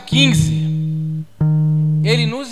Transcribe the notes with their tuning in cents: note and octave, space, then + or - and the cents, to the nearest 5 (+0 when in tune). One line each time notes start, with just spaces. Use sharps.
D#3 +15
D#3 -20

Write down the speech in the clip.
15, ele nos